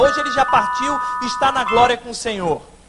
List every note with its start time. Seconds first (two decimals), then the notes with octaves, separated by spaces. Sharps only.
0.01 D6 D#6 F#6 A6
0.48 B5
0.78 D#6
1.66 C6 D6 E6 C7 E7 G7